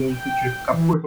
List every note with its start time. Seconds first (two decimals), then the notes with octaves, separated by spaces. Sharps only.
0.10 G5
0.73 E3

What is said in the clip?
eu não podia ficar por